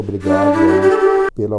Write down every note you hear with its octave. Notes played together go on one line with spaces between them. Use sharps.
D4
E4
G4
G4
A4
G4